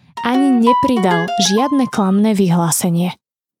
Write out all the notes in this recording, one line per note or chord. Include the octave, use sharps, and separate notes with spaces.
A#5
F#4
B5
F#4
G#4
F5
G#5
C6
D#6